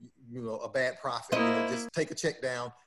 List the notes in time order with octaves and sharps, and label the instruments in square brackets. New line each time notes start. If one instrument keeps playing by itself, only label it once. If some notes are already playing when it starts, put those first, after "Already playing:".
[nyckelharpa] A#3 E4 [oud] C5 D#5